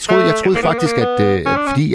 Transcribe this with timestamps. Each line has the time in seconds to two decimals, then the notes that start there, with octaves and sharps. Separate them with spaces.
0.09 A3
0.55 A#3
0.62 B3
0.70 A#3
0.78 B3
0.86 A#3
1.01 B3
1.46 C#4
1.56 D4
1.66 C#4